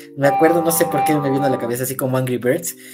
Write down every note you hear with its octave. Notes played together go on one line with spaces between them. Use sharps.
G3
G2
G2
G3
G2
G3